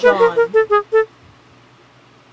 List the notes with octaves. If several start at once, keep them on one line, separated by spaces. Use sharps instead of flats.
B4
A#4
A#4
A4
G#4
A4